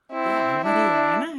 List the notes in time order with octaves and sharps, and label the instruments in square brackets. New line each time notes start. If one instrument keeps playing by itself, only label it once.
[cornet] C4 [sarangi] E4
[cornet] D4 [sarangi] E4